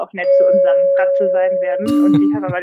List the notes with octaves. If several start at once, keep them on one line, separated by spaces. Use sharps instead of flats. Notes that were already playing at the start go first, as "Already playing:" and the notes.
C#5
D4